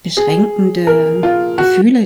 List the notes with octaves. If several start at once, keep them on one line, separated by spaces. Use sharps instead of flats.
G#4
A#4
F4
F#4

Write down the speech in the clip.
beschränkende Gefühle,